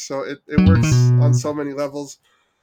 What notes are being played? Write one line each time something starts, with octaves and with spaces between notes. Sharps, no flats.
F#3
F#2
A#2
D#3
B2